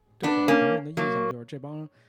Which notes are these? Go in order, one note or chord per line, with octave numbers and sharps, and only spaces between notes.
B3 D4
A#3 C#4
F#3 A#3